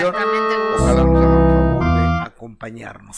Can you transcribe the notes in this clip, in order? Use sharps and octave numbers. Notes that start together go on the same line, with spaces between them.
A3 D#5 E5
C2 E3
D#4
E2 F5 C6 D6